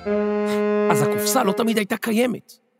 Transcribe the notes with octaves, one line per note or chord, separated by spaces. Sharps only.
G#3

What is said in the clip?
אז הקופסה לא תמיד הייתה קיימת.